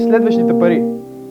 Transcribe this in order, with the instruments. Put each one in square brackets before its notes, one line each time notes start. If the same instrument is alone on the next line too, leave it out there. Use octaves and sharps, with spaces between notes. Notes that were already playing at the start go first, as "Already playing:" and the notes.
Already playing: [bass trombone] A#3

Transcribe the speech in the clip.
следващите пари.